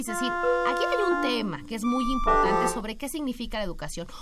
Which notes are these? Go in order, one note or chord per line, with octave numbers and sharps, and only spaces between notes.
F4
B4
D4
D6
D4 G4 A4 E5 D6
F3 F#4 G4 A4